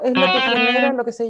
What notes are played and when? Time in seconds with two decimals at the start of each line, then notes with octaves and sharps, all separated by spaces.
0.17 F#3
0.27 F#4
0.36 C4
0.46 A#3
0.56 B3